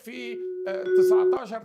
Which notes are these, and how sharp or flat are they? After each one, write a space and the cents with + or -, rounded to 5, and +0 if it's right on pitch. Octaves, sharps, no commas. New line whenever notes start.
F#4 -15
F#4 -5